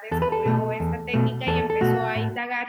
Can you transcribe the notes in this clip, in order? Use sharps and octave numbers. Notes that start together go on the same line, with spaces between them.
E2 A4
B4
A4
B2 A3
E2
B2 A3
E2 A4
A4
B2 A3 F#4
A2